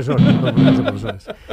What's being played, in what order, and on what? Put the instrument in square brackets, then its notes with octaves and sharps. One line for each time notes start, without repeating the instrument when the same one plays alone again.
[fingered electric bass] C3 E3 G3 B3
D3 G3 C4